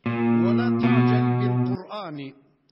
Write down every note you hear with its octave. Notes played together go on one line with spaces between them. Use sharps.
A#2
B2